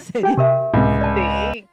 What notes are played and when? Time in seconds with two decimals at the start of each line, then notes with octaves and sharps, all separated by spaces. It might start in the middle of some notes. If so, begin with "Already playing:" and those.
0.23 G4 G5 G#5
0.37 C3 G4 A#4 E5
0.74 C#2 A2 C3
1.01 D5 A5